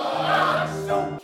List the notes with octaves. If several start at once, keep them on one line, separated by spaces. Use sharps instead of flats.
D#3 G5
F5
A#3
D#5
D#2
G3
D3 F5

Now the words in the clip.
I'm shoot